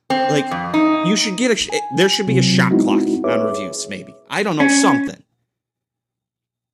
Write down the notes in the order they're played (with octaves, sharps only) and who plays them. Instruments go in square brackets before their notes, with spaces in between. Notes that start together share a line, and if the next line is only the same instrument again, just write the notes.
[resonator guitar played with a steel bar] C4
F2
D#4
[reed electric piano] G#5
C3 F#3 C4 F4
G#3 B3 C4 D#4 E4 F#4
G#4 B4 C#5 E5 D6
[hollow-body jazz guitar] C#4